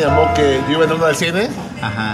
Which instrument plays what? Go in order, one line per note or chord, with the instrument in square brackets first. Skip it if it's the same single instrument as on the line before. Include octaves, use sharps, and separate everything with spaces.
[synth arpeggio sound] F2 A4 E6 [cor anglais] E4 [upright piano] E5 B5 D#6 [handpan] F5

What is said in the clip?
llamó que yo iba entrando al cine, Ajá.